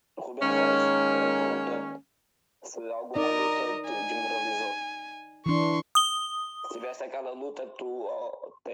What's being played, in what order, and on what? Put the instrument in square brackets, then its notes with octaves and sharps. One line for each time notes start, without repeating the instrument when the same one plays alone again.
[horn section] D#3 G#3 A#3 C#4
[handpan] D#4 D5 [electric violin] A#4 D#5
[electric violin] G#5
[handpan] E3 D4 [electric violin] C6 C#6
[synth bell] D#6 G7